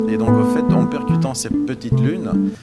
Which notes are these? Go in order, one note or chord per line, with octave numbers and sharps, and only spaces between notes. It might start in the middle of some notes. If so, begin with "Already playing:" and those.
Already playing: A3 B3
A2 B3
E3 G3
E3
B3
D4
C3 A3
G3 D4